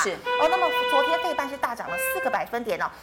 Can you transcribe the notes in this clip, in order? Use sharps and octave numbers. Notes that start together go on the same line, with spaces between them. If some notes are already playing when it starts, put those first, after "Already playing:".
B4
C5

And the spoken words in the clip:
是哦。那么昨天费半是大涨了四个百分点哦。